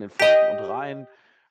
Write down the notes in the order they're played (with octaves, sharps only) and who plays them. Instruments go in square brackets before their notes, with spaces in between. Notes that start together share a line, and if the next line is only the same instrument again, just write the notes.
[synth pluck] G4 D#5